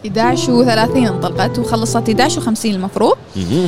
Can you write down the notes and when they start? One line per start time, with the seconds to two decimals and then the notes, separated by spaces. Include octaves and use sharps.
0.10 D3
0.23 F4
0.28 C3 E4
0.46 E3
0.55 G4
0.65 C3
0.82 E3 B4
0.89 A4
0.97 G4
1.00 C3 A4
1.17 E3
1.35 B2 B4
1.54 A3
1.62 A4
1.71 B2
1.88 B2 G4
2.07 A3 G4
2.16 F4
2.25 B2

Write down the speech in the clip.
11 و30 انطلقت وخلصت 11 و50 المفروض.